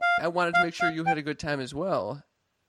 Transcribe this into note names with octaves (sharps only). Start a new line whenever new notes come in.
F5
F5
F5
G5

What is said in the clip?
I wanted to make sure you had a good time as well.